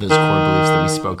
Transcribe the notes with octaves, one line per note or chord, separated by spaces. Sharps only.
D#3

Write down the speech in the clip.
those core beliefs that we spoke